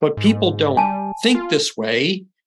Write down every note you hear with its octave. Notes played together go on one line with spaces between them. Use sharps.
G#2
G3 G#5 A5
F4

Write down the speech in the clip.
But people don't think this way.